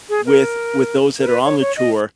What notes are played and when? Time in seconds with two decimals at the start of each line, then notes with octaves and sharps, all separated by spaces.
0.09 G#4
0.26 A#4
1.19 A#4
1.27 B4
1.44 C#5
1.61 C#5
1.77 D#5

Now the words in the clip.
with with those that are on the tour.